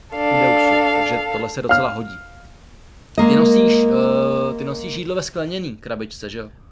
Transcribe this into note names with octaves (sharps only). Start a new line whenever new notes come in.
D4 A4 F5
F5 F6
G#3 A#3 D#5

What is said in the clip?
u Deusu, takže tohle se docela hodí. Ty nosíš, uh, ty nosíš jídlo ve skleněný krabičce, že jo?